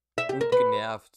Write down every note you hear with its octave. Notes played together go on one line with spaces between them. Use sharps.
E5
G4
A#4
B4